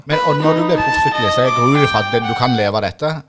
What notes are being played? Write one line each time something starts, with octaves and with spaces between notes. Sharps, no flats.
B4
D#4
A5
D#5
D6
G5
F#5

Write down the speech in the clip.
Men og når du blir proffsyklist, så jeg gruer meg for at det- du kan leve av dette.